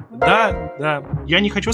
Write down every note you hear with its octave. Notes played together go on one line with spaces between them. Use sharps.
A#4 C5 E5 F5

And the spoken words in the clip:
Да, да. Я не хочу